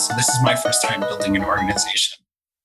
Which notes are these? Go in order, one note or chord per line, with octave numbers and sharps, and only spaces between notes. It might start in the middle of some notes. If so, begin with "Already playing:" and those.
Already playing: D#3 A3
F#5 A5
F#5 A5
E5 G#5
D#5 F#5
A4 C#5
B4 D#5
B4 D#5
E3 G#3 D#4
G#5 B5
F#5 A5